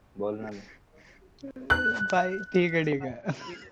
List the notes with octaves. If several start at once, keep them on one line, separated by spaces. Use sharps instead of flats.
F#6